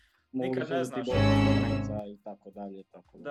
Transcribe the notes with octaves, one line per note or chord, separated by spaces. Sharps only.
G#1 C3 C#4 E6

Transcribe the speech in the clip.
nikad ne znaš i tako dalje, tako da.